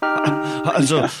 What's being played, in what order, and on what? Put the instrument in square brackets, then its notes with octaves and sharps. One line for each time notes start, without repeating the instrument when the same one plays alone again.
[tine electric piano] D#4 G4 F6